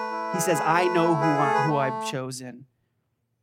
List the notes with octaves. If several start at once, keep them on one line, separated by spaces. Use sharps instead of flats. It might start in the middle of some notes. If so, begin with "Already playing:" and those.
Already playing: A3 B4
E4
G#4
A3
A3
E4
G#4 B4
A4
A3
B4
A3